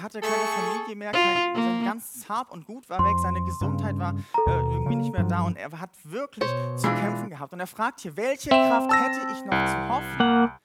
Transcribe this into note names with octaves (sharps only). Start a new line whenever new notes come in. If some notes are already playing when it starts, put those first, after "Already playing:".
A3 G#4 A4 C#6
F4
A#3
F2 C6
G2 C#3
A4 A#5
D#2 B2
C#3 A#3
G2 F3 F#3
B2 C5 C#5
E3 G#3 D4 F4 G#4 B5
C4 E5 E7
A5 E6 A#6
C2
A#3 F#5